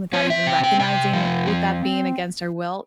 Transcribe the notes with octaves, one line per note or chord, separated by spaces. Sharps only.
C4 C#5
E5
C3 G5
G5
C3 G5
F3
C4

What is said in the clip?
without even recognizing with that being against our will,